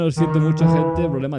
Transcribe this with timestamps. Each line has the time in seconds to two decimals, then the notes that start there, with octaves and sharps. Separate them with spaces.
0.17 D#3
0.60 E3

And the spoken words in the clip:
lo siento mucho, gente. problema